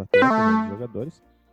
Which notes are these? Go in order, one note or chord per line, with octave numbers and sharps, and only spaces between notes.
B4
C4
A3